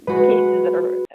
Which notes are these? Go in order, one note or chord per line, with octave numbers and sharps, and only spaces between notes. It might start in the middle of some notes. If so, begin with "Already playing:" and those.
G#3 F#4 B4